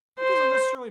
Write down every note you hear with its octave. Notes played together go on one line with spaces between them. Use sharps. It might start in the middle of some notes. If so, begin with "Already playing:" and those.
C5